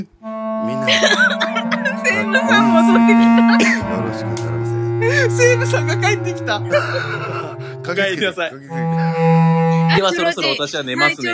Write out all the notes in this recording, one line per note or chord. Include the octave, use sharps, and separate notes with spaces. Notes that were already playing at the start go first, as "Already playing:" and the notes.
A3
A3
G3
A3
A#3
F3
G3
A3
A#3
A3
G3
A#2
A2
A#2
A2
A#2
D3
C3
A#2
C3
E3
E3
E3